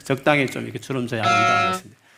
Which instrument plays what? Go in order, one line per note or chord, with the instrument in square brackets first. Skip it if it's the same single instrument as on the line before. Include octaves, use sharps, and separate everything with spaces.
[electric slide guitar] F#3 [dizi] F5 [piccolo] E6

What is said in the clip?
적당히 좀 이렇게 주름져야 아름다운 것인데.